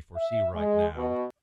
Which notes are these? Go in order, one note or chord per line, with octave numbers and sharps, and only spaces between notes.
E5
G#3
B2